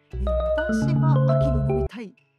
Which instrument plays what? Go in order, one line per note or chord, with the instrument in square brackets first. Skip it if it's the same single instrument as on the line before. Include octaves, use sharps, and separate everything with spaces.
[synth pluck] B1
D#5
D#5
F#6
A3
C#3
C#3
C5
E5
C2
C#2
G4